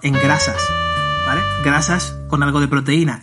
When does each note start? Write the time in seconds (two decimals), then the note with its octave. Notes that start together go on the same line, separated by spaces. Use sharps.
0.13 G2 G3 C#5
0.41 F2 F3
0.55 D5
0.63 F3
0.69 E2 E3
0.96 D2 D3
1.17 F2
1.37 G1 G2
1.58 C#2 C#3